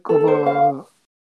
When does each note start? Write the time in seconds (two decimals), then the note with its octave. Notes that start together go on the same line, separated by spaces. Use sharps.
0.09 A4
0.28 C5
0.46 F5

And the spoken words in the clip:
como, a-